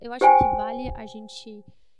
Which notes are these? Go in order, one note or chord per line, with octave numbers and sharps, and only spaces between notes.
G4 C5 G5 G#5